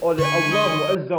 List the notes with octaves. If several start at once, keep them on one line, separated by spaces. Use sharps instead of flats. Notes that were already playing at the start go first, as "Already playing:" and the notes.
D3 G#5 B5 C#6
D#5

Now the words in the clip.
oleh Allah Azza